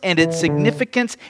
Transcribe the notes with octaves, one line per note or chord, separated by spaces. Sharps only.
E3
D3